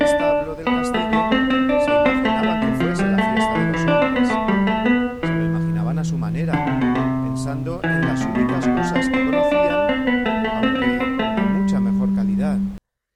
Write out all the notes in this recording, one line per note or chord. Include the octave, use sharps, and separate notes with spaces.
D4
D4
B3
A3
A3
C4
C4
D4
D4
C4
A3
A3
C3
F3
G3
A3
A3
E3
E3
D4
C4
B3
A3
G3
A3
B3
E3
D3
C3
B2
C3
E3
C3
A2
B2
C3
B2
F3
C4
C4
D4
D4
D4
C4
B3
A3
A3
C4
C4
B3
C4
A3
G3